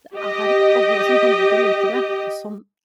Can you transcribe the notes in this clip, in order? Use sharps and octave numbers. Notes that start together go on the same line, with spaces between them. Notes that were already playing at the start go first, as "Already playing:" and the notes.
G4 D#5